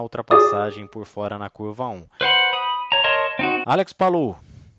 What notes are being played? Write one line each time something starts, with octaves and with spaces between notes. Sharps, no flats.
G4 G#4 D5 D#6
B4 C5 F#5 B5
B5 D#6
C#5 A#5
A#4 C#5 D#5 A5 C6
C4 D#4 F#4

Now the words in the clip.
ultrapassagem por fora na curva 1. Alex Palou,